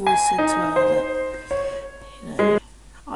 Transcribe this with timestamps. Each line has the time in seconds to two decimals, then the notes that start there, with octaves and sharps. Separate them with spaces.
0.07 G#5
0.38 D#4
0.76 C5
1.51 C#5
2.39 G#3